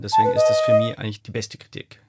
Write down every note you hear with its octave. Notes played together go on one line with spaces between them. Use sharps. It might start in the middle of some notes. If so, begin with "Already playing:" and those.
A5
B4
D#5